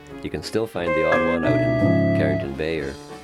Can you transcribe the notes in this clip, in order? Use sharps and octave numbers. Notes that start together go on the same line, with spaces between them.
C5
B3 D6 G#6
B2 D4 D#4 E5
G#2 C#3 F3